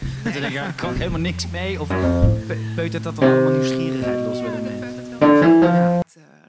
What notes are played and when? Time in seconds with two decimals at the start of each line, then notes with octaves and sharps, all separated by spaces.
0.02 C3
0.83 B2
0.96 B2
1.09 F2
1.90 F#2
2.02 F2
2.22 A2
3.21 C3
4.02 B2
5.21 D3
5.42 E3
5.62 F3